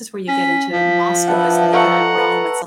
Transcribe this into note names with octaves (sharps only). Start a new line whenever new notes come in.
C#4 B6
F3
D4 B4 E5 F#5
A4 D#5 F#5 A#5 C#6
B4